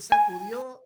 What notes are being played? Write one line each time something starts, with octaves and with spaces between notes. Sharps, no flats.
G#5